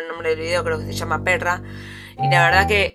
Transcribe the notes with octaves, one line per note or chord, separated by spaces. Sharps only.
G1
C#3 G5
E2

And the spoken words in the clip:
el nombre del video, creo que se llama Perra, y la verdad que